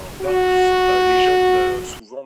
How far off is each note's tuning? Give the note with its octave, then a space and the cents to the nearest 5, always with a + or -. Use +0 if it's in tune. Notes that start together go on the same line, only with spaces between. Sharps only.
F#4 -10